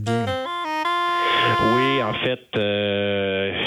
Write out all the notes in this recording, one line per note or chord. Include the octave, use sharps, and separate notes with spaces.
A#3
C4
F4
D#4
F4